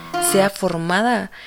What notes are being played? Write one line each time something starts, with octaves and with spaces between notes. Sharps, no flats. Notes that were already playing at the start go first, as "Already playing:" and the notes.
Already playing: E2
F4
D3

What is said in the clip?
sea formada